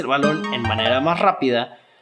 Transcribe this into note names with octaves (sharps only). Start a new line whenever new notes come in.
G#3 D#6 G6
A#5 C#6
G2 G5 A#5
E5
D#5 G5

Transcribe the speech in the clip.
el balón en manera más rápida